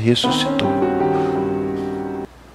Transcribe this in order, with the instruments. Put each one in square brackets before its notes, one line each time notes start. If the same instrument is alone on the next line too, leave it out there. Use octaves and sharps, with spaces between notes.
[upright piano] B3
D#3 C4
C#4
G2 G4
F#4
D#3 G4
G2